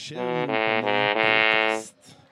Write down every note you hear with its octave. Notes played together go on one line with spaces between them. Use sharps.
B2
A2
G#2
A2